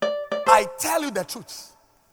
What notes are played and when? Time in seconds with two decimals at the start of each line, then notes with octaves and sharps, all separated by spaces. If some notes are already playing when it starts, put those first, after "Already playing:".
0.02 D5
0.32 D5
0.46 C5